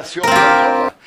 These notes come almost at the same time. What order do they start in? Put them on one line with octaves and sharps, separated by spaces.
A#4 C4 F4 G4